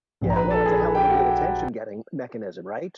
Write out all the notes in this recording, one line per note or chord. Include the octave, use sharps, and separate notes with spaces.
A#1 A#2 F3
A#5
B4 B5
A4 A5
G#4 G#5
G#4 G#5
G4 G5
F#4 F#5